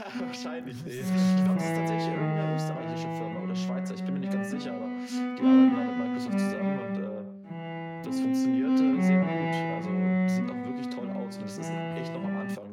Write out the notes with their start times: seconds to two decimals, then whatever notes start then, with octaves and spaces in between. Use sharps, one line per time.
0.12 B3
1.00 F#3
1.59 E3
2.19 D#3
2.77 E3
3.36 F#3
3.94 F#3
4.24 G3
4.54 B3
5.12 B3
5.42 C4
5.71 B3
6.30 G3
6.60 G3
7.48 E3
8.08 C4
8.66 C4
8.96 F#3
9.25 E3
9.83 F#3
10.44 B3
11.02 G3
11.60 E3
12.20 G3